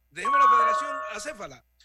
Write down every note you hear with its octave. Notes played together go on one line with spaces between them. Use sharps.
C#6
F#6
D#6
F6
D#5